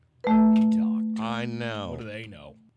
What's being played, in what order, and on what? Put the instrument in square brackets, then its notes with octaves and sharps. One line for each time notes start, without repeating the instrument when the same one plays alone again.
[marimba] A3 B4